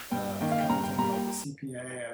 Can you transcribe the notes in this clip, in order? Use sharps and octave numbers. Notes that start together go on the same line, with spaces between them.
G2 G5
D#3 A#3 G5
F5
G5
G2 A#5
G5
G3 A#3 A#5
G5